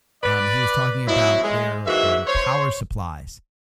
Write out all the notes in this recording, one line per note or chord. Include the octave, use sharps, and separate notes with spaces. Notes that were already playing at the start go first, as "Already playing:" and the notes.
B4 D5
B2 F3 F#3 E4
G#3
G#2 E3 A#3 F#4 E5
C5 C#5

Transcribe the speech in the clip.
um, he was talking about their um, power supplies